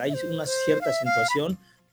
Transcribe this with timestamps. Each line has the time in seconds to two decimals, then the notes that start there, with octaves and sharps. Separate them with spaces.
0.09 E5
0.14 C5
0.46 C5
0.81 F5
0.85 E5
1.05 F5
1.29 B5